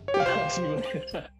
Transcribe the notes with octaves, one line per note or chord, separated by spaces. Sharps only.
C#5
G4
F5
C5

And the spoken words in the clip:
sí, güey.